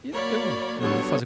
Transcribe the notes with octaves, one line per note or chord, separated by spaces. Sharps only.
F#3 A#3 C#5 D5 B5
D3 F#3 G3 B3 A4 C#5